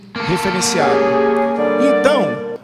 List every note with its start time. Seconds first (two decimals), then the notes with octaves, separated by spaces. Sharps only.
0.16 A#3 A4
0.78 C#4 G4 G#4
1.58 D3 G3 D5